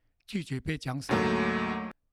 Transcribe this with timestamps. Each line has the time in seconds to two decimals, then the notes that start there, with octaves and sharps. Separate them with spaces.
1.09 D2 G#2 F#3 A3 A#3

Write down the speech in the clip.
拒绝被奖赏，